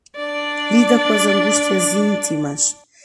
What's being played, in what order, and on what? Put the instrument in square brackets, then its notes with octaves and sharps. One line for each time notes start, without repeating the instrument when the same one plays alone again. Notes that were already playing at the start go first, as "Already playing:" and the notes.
[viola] D4 D5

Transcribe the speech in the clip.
Lida com as angústias íntimas.